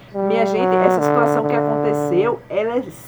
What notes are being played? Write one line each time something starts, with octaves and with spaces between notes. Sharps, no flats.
G3
F#3
D3
D3